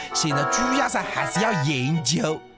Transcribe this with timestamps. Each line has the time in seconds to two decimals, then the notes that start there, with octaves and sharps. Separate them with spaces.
0.11 B3 F4 G4 A4
0.30 B3 C4 E4 A#4 C#5
0.92 G3 G#3
1.16 E4 D#5 F5
1.35 B4 D#5 G5 A5 B5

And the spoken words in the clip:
现在主要噻还是要研究。